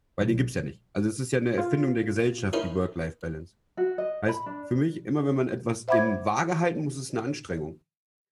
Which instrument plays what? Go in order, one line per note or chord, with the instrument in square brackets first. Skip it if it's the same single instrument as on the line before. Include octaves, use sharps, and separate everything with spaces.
[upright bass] B1
[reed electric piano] F4
[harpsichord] C#4 D#4 E4 A#4
[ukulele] F#4
D#5
B5
D4
[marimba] C5 E5 F#5 B5 D6 G#6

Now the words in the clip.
Weil den gibt's ja nicht. Also es ist ja eine Erfindung der Gesellschaft, die Work-Life-Balance. Heißt, für mich, immer wenn man etwas in Waage halten muss, ist es eine Anstrengung.